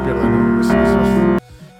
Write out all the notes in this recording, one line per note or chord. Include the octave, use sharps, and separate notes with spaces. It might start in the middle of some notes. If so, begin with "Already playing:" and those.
Already playing: C2 F3
A#2
C2
F3